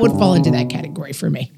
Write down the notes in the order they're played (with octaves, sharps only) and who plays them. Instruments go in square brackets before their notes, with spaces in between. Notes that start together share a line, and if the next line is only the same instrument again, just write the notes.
[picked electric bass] C#3
G2
C#3
C#3
B2